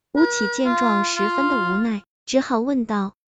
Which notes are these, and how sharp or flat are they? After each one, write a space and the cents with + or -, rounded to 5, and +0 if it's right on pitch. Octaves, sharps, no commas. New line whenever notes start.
A#4 +45
F4 -15
F4 +0